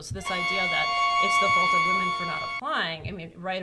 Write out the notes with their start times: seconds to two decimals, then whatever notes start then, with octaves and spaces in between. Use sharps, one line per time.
0.22 F5 C#6